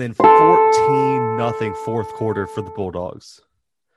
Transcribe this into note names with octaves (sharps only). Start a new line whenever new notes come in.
A4 C6